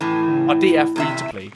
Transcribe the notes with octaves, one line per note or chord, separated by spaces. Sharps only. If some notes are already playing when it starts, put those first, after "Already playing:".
A2 E3
E2 C3 E5